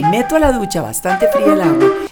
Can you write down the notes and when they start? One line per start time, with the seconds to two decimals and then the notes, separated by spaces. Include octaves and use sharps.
0.03 G#5
0.20 G5
1.09 G5
1.20 D#5
1.32 C#5
1.45 D#4
1.63 E4
1.80 G4